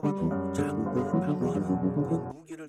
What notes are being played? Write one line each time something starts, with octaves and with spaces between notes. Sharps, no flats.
D3 G3
E2
F#2
G2 D3
A2
G1
B2
E3 F#3
D3
E2 B2
G2
F#2 B2
F#2
F#1 D3
E3